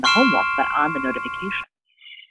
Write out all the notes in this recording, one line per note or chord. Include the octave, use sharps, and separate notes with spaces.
C6 C#6 F6 C7 D7 E7